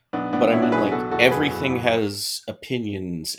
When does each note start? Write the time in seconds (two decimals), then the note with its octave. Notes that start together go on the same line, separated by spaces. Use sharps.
0.13 B1 B3 D4
0.33 A2 B3 D4
0.52 A2 C#4 E4
0.62 D4 F#4
0.72 B1 G#4 B4
0.92 B2 F#4 A4
1.11 E2 F#4 A4
1.31 F#1 G#4 B4
1.50 F#1
1.70 A1